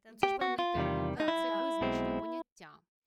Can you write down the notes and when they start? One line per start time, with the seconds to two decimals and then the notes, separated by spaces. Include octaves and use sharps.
0.23 G4
0.41 F#4
0.59 F4
0.75 E2 C3 D#3 G3
1.20 D#4
1.28 E4
1.81 B1 B2 G#3 C4